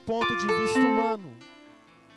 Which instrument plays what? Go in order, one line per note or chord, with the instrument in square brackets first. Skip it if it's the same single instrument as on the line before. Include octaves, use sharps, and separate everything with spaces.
[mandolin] F4 D6
A4
C4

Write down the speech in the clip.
ponto de vista humano.